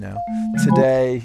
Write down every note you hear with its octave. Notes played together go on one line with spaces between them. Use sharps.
F5
A3
C#3 F3 G#3 A3 F#6
F4 C5 G#5 B5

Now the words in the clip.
know. Today,